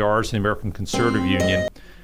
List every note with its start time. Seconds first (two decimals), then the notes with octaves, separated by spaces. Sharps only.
0.93 C4
1.40 D#5